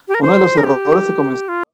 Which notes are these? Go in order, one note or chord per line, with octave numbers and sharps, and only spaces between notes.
G4
A#4
C5
A#4
G4
F4